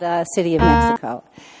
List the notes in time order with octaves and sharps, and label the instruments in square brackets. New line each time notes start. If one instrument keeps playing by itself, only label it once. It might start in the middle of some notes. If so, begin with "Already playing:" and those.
[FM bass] D2 [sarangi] A#3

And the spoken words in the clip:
the City of Mexico.